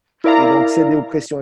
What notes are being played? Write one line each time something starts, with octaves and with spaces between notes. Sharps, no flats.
E4 A#4 D5 F5 A#5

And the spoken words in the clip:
Et donc, céder aux pressions